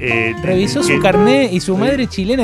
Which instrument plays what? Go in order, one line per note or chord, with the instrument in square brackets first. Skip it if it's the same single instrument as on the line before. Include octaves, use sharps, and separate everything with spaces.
[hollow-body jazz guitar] F4
F4
D#3
A#3
[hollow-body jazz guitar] G3 [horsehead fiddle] F4
[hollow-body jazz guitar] D#3
[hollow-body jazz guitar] D#3 [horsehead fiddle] G#4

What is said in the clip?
eh, Revisó que- su carné y su madre chilena.